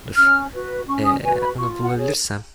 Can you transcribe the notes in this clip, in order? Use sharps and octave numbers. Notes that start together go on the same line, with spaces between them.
C#4 F6
F#4 B4
C#4 C#6
D#6
F#4 B4 G#5
B5
F4 C#6
F#5
G#4 C#5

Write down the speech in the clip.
Dur. Ee, onu bulabilirsem.